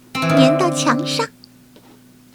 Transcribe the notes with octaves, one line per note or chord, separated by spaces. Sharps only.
C4
E3
D#3
D3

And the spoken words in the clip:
粘到墙上。